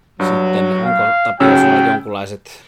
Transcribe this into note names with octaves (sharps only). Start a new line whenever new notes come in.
G2 F#3
F5
D#2 C#3 F#3 C#4 F#4 G5 E6